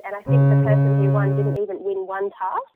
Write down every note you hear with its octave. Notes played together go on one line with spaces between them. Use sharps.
C#3
C#3